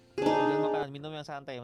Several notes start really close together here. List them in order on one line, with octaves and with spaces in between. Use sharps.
G#4 D4 D#4